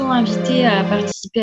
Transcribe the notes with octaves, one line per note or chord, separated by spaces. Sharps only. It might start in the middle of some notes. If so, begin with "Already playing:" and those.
Already playing: G2 F3 G#3 D5
C5
G#4